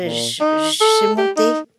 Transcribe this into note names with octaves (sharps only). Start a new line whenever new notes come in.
A#2
D#4
A4
G4
D#4